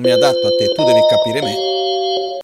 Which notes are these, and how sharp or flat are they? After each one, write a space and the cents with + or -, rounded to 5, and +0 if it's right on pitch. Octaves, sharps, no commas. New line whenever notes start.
F4 -5 C5 -35
D#5 +0 A#5 -10
G4 -45 C#5 -10 F5 +0